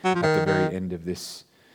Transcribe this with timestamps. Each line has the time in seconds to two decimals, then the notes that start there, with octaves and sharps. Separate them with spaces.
0.05 F#3
0.15 F3
0.23 D#3
0.46 D#3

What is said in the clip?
at the very end of this